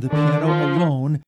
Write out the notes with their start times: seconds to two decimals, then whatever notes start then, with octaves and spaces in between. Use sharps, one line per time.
0.13 D3 D#3 D4
0.46 F3 F4